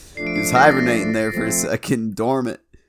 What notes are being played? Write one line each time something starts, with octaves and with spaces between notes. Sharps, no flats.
F3 A3 D4 C7
D7
C7
A#6
A6
A#6
F3 A3 C4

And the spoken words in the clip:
He was hibernating there for a second, dormant.